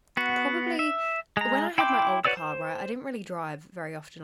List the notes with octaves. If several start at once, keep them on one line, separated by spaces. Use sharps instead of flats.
B3 F#4
E5
G#3 A#5
E4 G5 C6 D6 G6
F#4 B4 C#5 D5 E6
C5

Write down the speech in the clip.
probably when I had my old car, right, I didn't really drive very often.